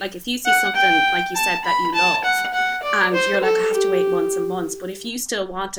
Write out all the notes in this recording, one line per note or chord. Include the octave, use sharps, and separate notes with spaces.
F#5
G5
A5
B5
A5
F#5
F#5
D5
C5
A4
G4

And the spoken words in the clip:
Like if you see something like you said that you love, and you're like, I have to wait months and months, but if you still want